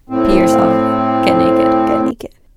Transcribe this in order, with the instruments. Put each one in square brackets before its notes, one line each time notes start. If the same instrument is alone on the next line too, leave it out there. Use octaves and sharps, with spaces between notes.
[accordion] A2 C4